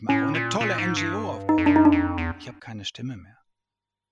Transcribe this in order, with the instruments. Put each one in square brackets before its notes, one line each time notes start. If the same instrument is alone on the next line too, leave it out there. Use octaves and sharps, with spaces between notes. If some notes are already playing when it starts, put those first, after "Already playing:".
[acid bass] A2 [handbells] C#4
[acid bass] A#2
A#2
G#2
G2
[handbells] D#4
[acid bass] F2
[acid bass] F#2 [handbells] D4
[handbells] D#4
D4
[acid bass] F2
E2